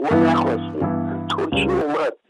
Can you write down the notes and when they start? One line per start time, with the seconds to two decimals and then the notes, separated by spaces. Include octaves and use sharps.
0.10 G2 E3 B3 E4
0.81 G2 E3 B3 E4
1.52 C#2 C#3 G3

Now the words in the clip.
ما نخواستیم. ترکیه اومد.